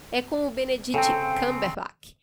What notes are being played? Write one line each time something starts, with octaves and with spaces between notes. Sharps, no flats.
C#3 C4 A4 G5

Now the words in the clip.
É com o Benedict Cumberbatch.